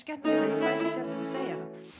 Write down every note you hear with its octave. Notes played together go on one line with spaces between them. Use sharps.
D#3 A3 C#4 D#4
E4
E3 A3 C#4
F#4